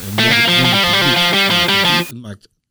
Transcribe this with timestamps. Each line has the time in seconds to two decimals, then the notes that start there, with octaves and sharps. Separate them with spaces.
0.19 A3
0.31 A#3
0.48 F3
0.65 F3
0.74 G3
0.83 F3
0.93 G3
1.01 F3
1.16 F3
1.33 G3
1.51 F3
1.69 G3
1.85 F3